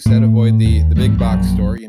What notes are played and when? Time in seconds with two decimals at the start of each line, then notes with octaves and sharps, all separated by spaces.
0.06 A2
0.65 D#2
0.96 C#2 G#2 E3 G3
1.18 A#1 F#2